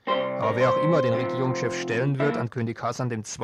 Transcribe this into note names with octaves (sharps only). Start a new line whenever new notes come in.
C3 G3 C4 C5
A#4
C5
C3 F3 C4
E3 A#3 E5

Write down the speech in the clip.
Aber wer auch immer den Regierungschef stellen wird, an König Hassan II.